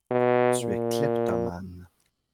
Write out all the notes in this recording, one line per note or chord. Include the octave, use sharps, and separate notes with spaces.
B2
A#2